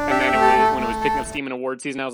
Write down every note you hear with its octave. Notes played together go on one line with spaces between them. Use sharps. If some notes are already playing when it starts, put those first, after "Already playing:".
Already playing: D4
G4 E5
G5
E5
A3
A4
A3
A3
A4